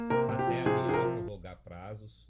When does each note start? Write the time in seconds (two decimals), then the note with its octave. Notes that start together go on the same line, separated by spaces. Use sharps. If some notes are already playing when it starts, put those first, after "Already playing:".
Already playing: A#3
0.10 C3 A#4
0.29 C3
0.39 G4
0.47 F3
0.66 C3 G#4
0.84 F3 G#4
0.94 A#4
1.04 F3